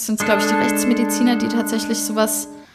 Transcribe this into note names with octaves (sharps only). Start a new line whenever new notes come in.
G#3 D4 A4